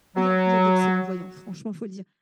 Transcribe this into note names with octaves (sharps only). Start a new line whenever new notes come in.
F#3